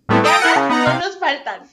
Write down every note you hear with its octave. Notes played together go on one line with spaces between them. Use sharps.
A2 G3 A3 B3 C4 E4
A4 G5 D#6 A#6 D7
E4 A#4 F#5 C#7
C#3
B3 D#4 F#5 A#5
C3 F5